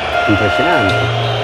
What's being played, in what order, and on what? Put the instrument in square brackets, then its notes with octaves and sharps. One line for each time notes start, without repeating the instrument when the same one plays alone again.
[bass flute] D#5 [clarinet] F5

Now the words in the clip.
impresionante.